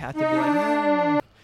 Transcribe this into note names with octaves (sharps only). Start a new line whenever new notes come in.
D#4
D4